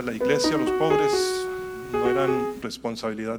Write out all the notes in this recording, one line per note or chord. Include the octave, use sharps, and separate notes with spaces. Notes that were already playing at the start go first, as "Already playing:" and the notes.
B3
D#4
F#4
G#4
F#4
G#4
F#4
G#4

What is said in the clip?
la iglesia, los pobres no eran responsabilidad